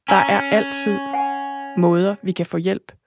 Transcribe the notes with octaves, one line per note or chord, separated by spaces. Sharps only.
C#4 G#5 A#5 E6
F#5 G#5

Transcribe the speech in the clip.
Der er altid måder, vi kan få hjælp